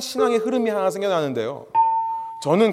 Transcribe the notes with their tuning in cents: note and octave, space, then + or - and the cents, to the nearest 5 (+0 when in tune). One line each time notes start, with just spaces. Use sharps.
A4 -15
A5 +40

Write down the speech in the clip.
신앙의 흐름이 하나 생겨나는데요. 저는